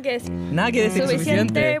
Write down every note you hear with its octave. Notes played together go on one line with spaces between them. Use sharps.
F2
F#3
A2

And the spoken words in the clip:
que decir. nada que decir, Suficiente, suficiente.